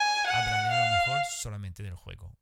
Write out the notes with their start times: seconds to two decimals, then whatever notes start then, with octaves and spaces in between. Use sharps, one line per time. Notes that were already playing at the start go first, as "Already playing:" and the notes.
Already playing: G#5
0.27 F#5
0.71 F5